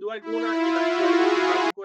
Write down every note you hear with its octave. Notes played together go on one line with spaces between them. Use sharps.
E4
F4
F#4
G#4